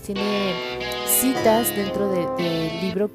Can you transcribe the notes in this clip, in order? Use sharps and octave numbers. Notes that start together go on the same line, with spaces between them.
B2 F#4 A5
G#3
C#2 G#2 B5
C4
A3